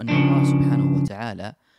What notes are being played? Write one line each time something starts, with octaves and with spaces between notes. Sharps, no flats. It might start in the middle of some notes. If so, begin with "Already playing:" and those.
C#3 F3 D4